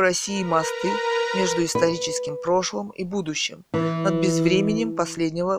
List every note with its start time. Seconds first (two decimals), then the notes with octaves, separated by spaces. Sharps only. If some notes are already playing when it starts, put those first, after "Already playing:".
0.21 A#4 B4 A#5
1.75 B4
3.74 E3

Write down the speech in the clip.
России мосты между историческим прошлым и будущим, над безвременем последнего